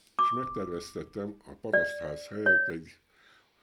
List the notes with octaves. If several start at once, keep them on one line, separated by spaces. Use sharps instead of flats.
D6
D5
C#5